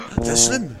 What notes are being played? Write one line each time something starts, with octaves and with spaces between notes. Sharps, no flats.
A#2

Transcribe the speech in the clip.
Das ist schlimm.